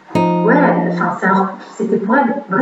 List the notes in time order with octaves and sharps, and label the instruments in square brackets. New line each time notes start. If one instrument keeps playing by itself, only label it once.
[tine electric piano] F3 [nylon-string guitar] D#4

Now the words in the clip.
ouais, enfin, c'était pour elles.